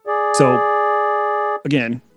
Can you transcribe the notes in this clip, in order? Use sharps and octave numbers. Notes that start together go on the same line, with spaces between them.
G#4 D5